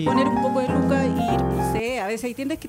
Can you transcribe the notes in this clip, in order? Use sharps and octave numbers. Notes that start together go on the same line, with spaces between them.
A#2 G3 C4 A#5
C6
A#5
G#5
F2 E3 G#3 C4
F5
C2 C3 F3 G5
G#5